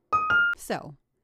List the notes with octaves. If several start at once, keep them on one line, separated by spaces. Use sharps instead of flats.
D#6
F6